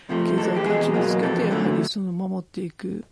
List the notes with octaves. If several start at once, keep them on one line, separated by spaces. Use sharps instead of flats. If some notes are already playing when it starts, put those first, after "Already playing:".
C3 F3 A3
C3 E3 G#3 A4
G4
E2 B2 G#3 G#4
B2 F#3 A#3
F2 C3 E3 A4
F#2 D3 F#3 A3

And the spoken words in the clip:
経済価値をつけてやはりその守っていく。